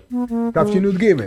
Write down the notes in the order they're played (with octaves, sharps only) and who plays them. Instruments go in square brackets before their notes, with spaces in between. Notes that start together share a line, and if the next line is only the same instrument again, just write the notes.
[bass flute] B3
A#3
G#3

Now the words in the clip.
תשי"ג.